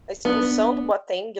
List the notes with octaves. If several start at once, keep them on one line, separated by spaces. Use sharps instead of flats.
B3 D4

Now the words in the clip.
a expulsão do Boateng